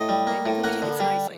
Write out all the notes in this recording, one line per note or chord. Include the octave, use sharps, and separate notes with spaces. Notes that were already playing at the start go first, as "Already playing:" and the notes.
Already playing: A2 D#5
G3
A#3
A2
A#3 F#5
D3
G3